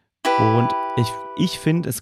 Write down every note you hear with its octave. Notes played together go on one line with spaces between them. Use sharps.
E4 G4 B4